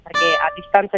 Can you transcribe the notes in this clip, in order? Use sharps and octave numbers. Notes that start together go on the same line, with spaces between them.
D5